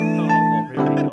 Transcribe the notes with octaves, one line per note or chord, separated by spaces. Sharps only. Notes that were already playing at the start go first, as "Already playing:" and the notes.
Already playing: E3 A3 D4
A5
D3 G3 C4 E4